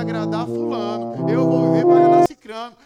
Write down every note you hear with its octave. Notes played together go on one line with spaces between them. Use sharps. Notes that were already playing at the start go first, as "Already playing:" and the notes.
Already playing: A2 E3
A#2
C3 E3
C3 D#3 D#4 F4